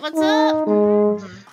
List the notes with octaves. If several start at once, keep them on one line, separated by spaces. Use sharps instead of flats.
D#4
G#3